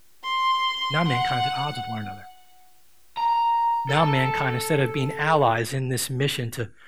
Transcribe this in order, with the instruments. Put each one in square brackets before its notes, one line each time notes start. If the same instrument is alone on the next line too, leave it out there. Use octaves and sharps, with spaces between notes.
[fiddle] C6
F#5
[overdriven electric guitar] A#5
A4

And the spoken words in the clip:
now mankind's at odds with one another. Now mankind, instead of being allies in this mission to